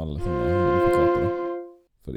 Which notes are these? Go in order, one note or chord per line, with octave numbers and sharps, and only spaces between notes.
F4 C5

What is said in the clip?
alle sånne modifikatorer. For